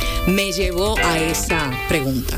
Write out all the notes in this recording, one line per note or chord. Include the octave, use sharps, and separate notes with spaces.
D5
A#2 D4 G4 G#4 B4 F5
G2 D4 A4
A4 B4
G4